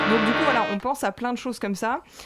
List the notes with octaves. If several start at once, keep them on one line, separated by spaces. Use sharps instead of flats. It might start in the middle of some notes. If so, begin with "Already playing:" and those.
Already playing: F2 D#3 A3 D4
D#4